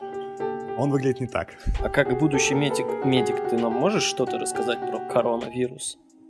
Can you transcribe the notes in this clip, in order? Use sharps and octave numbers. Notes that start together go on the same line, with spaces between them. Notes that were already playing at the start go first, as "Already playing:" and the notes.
Already playing: G4
G4
G4 A4
G4
G4
F#4 G#4
G4 A4
A4
G#4 A#4
A4 B4
G#4 A#4
F#4 G#4
F#4 G#4
G4
F#4
G4
G4
F#4
G4
F#4
G4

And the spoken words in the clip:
он выглядит не так. А как будущий медик, медик ты нам можешь что-то рассказать про коронавирус?